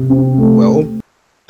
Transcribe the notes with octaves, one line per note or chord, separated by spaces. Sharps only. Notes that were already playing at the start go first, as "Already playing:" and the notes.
Already playing: C3
C4
A3